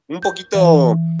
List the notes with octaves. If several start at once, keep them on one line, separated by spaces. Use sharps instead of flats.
G6
E3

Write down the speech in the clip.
un poquito